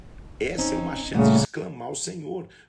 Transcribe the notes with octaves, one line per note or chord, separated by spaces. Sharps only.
C4 C#4 D#4
A#2 C#3 G3 A3 F#5